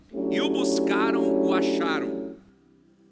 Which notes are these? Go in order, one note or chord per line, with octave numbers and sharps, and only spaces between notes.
F#3 A3 C#4 D4 E4 G4